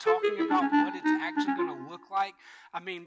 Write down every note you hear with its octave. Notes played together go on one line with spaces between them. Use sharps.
A4
G#4
E4
D4
C#4
D4
D#4
D4
C#4
F4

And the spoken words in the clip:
talking about what it's actually going to look like. I mean,